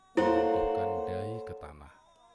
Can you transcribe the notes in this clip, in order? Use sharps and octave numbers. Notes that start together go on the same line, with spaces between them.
A#3 E4 A4 C5 C#5 F#5